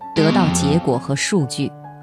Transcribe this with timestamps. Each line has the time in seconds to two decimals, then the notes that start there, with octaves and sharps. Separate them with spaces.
0.17 G#3
0.28 B2
0.39 F2